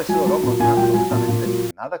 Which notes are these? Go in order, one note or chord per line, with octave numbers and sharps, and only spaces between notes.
F#3 G#5
F#3 A5
A#2 A5
A#2 G#5
F#3 G5
F#3 G#5
A#2 A5
A#2
F#3